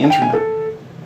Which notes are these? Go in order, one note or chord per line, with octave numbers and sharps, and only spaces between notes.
G5
G#5
A4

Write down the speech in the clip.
internet.